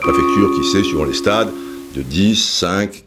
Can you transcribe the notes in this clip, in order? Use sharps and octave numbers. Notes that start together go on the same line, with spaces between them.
C#4 F4 C#6 D#6 D7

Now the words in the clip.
préfecture qui sait sur les stades, de 10, 5,